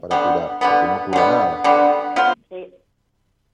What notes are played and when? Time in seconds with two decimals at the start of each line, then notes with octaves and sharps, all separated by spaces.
0.11 D3 G3 B3
0.61 D3 G3 B3
1.13 D3 G3 B3
1.64 D3 G3 B3
2.16 B3 F4 C5